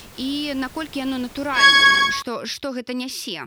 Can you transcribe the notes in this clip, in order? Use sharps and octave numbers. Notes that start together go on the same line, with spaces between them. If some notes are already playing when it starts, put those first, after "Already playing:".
C#6 G#6